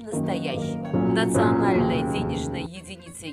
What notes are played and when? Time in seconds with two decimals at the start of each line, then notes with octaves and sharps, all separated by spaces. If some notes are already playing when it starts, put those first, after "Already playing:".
0.12 F#2 D#3 A#3
0.52 F#2 D#3 A#3
0.93 B1 A#2 F#3 C#4
1.34 B1 A#2 F#3 C#4
1.74 F1 D#2 C#3
2.15 F1 D#2 C#3